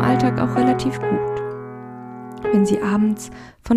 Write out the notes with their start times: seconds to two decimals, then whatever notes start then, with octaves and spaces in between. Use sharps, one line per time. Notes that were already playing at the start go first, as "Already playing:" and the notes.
Already playing: B2 G#3
0.09 F#4
0.56 F#4
1.03 G#4
2.44 G#4